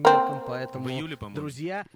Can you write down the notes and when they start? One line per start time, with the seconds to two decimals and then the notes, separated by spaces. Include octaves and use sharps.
0.05 A#3 C4